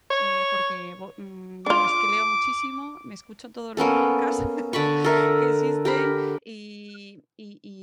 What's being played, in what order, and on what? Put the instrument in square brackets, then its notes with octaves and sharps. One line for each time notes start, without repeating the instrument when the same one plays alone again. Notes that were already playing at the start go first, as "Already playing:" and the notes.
[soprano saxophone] C#5
[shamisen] D4 F4 [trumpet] D6
[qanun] A#3 B3 C#4 A4
D3 A5 B5 C#6
A4 A#4 E5
G4 A#4 B5